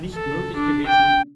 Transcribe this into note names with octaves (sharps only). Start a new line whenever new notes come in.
A4
D4
G5